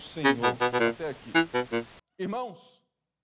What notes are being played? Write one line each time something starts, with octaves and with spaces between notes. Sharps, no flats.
C#3
B2
B2
B2
A#2
E3
B2
A#2